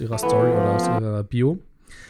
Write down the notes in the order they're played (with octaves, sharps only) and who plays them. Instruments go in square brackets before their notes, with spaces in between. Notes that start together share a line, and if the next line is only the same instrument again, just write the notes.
[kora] A3
[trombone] E3 [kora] B3
[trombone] F3
[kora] C4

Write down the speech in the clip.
ihrer Story oder aus ihrer Bio.